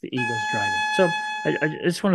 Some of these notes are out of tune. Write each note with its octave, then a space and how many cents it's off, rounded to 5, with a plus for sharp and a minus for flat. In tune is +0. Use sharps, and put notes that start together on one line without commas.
G#5 +45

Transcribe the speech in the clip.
the ego's driving. So, I, I just want